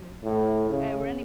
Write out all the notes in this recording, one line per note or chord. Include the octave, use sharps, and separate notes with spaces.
A2
C#3